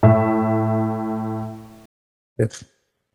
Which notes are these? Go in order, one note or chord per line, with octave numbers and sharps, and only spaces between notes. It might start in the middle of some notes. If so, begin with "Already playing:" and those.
A2 E5